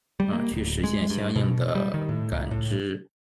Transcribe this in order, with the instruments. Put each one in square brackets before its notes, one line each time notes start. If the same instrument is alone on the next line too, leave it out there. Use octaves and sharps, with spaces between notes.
[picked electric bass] G3
A#3
D1
G#3
G2
B2
G3
D#3
A2
C#2
A2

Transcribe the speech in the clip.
啊，去实现相应的感知